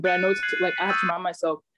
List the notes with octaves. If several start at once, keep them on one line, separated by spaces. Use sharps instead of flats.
F#6 A6 C#7 D#7
F#6 G#6 C7 F#7
C7 D#7
B6 F#7
C#6 D#6 E6 G6 A6 D#7